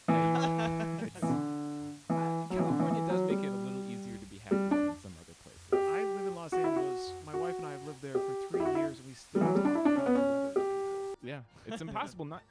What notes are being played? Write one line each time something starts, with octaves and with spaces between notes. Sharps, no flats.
E3
E3
D3
E3
F#3
E3
D3
E3
E3
F#3
G3
G3
D4
G4
F#4
E4
F#4
F#4
G4
G4
E4
F#4
E4
G3
E3
F#3
G3
D4
E4
D4
C#4
B3
C#4
G4